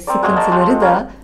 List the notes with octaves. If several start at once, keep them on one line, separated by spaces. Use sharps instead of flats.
C4 A#4 D5
G#3 A#3 F#4
D#5 A5
G#3 F4 G4
A4
A#3 C#4 A#4 B4